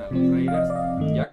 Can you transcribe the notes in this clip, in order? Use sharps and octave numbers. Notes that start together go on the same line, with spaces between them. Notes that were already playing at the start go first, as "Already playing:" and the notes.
Already playing: D5
C3 F3 C4
F5
D#5
D5
D#5
G2 D#3 A3